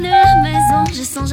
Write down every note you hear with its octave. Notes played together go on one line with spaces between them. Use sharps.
G5
G#5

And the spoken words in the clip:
de la maison, je songe